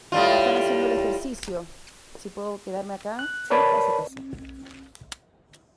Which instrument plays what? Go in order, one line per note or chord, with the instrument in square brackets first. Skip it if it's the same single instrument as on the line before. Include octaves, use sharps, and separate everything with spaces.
[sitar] A2 G3 F4
[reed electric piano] F#6
A#4 B4 C#5 D5 A5 B5